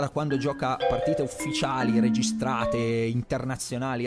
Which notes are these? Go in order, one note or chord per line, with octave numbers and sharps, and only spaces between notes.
C#4
B4 C5 F5 G5
D5
D#4
A3 D4
D5 C#6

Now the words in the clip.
da quando gioca partite ufficiali, registrate, internazionali